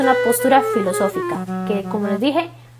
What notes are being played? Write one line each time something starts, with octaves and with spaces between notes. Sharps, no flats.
B4
B4
A4
G#4
F#4
G#4
F#4
F4
F#3
F#3
F#3
G#3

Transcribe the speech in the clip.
una postura filosófica que, como les dije,